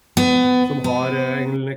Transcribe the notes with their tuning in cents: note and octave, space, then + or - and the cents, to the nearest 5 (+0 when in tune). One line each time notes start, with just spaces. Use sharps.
B3 +25
B3 +35